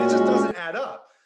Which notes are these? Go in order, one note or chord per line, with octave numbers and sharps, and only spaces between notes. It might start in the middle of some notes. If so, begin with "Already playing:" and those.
Already playing: A#2 G#3 C#4 F#4